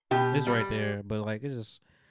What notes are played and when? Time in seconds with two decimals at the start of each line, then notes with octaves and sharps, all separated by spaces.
0.11 B2 G4
0.47 G3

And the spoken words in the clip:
it's right there, but like it's just